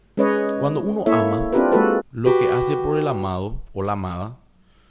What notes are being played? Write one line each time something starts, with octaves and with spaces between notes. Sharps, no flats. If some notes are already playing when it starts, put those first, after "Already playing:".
G#3 C#4 B4 C#5 D#5
A#3 E4 A4 C#5 E5
C4 D4 F4 G4 A#4 B4
G#3 A#3 F#4 A4 B4
F#4 G4 B4